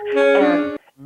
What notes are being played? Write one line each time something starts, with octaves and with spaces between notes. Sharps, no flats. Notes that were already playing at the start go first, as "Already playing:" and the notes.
Already playing: G#4
C#4
D4